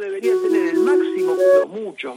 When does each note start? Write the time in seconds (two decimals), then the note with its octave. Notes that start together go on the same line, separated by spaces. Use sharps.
0.23 F#4
0.49 E4
0.74 F#4
1.19 F#4
1.39 C#5